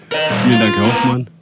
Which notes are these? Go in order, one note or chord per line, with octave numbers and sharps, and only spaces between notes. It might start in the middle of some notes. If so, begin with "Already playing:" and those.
A#4 D#5
A#2 G3
F4
A#3 B3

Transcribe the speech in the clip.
Vielen Dank, Herr Hoffmann.